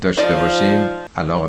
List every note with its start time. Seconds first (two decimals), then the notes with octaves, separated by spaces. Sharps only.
0.17 F3 D#4 D5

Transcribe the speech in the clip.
داشته باشیم علاقه